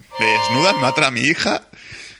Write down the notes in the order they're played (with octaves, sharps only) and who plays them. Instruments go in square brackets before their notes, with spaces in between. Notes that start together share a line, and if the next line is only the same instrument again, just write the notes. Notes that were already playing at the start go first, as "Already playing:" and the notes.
[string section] C5 D5 A#5 C6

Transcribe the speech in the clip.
me desnudan, me matan a mi hija.